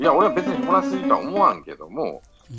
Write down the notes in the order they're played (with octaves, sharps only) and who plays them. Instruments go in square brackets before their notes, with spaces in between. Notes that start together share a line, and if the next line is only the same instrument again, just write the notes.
[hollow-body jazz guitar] D#4
D#4
D4
C4
B3
C4
C#4
C#4
C4
C#4
D#4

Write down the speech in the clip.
いや、俺は別に掘らせすぎとは思わんけども、うん。